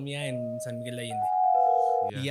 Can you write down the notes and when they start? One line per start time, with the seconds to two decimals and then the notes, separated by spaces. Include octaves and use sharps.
0.22 D#5
1.10 F#5
1.22 G#5
1.32 F#5
1.44 F5
1.55 B4
1.66 A#4
1.77 B4
1.88 B4